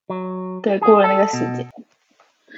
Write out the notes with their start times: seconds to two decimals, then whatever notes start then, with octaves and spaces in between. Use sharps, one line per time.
0.10 F#3
0.82 G#4
1.04 A4
1.33 B2